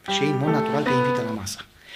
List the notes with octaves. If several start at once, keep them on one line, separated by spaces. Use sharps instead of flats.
G3 G4
G4
A3 A4
B3 B4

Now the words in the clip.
Și ei, în mod natural, te invită la masă.